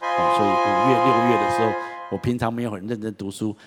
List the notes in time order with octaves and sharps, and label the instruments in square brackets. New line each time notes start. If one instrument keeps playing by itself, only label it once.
[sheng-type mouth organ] F4 C5 D#5 G#5 B5 C6